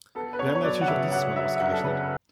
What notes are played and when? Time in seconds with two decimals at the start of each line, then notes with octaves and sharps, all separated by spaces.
0.15 B3 A4
0.33 B4
0.39 B3 C#5
0.55 C#5
0.63 F#3 D5
0.81 F#5
0.88 C#3 E5
1.12 F#3 F#5
1.36 F#3 E5
1.56 E5
1.60 F#2 F#5
1.72 A4
1.84 C#3 B4